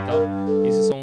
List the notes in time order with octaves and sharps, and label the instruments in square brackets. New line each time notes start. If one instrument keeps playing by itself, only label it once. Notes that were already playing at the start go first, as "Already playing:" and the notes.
Already playing: [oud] G2
[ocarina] A#4
A4